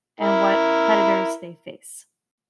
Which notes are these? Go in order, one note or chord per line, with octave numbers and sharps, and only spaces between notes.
E4 A#4